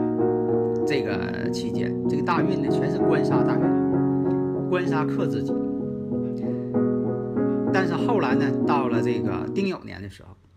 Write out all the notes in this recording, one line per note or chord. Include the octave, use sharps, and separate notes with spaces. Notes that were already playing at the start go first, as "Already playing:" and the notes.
Already playing: A#2 A#3 D#4 F#4
A#2 A#3 D#4 F#4
A#2 A#3 D#4 F#4
A#2 A#3 D#4 F#4
B2 F#3 A#3
B2 F#3 A#3
B2 F#3 A#3
B2 F#3 A#3
C#3 E3 G#3 D#4 F#4
C#3 E3 G#3 D#4 F#4
C#3 E3 G#3 D#4 F#4
C#3 E3 G#3 D#4 F#4
C#3 F#3 C#4 F#4
C#3 F#3 C#4 F#4
C#3 F#3 C#4 F#4
C#3 F#3 C#4 F#4
C#3 G#3 B3
C#3 G#3 B3
C#3 G#3 B3
C#3 G#3 B3
B2 G#3 B3
B2 G#3 B3
B2 G#3 B3
B2 G#3 B3
B2 G#3 C#4
B2 G#3 C#4
B2 G#3 C#4
B2 G#3 C#4
B2 A#3 D#4 F#4
B2 A#3 D#4 F#4
B2 A#3 D#4 F#4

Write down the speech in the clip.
这个期间，这个大运呢全是官杀大运，官杀克自己。但是后来呢，到了这个丁酉年的时候，